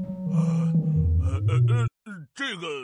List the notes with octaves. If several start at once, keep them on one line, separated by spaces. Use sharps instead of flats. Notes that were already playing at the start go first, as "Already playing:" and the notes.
Already playing: F#3
D#3
E3
D#3
E2
F#2
G#2
B2
A#2